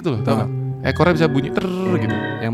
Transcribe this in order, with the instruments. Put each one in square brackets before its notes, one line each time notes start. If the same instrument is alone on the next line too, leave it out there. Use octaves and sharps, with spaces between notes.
[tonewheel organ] C3 [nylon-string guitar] G4 G#4
[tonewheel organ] F2 G#6
[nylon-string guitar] A#2 [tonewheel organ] F#4
[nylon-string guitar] A2 D3 F#3 [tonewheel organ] A#4 B5
[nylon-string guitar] C#3 D#4 F#4 [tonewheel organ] G6 A#6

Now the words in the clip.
tuh, tahu Ah. nggak? Ekornya bisa bunyi ter gitu. Yang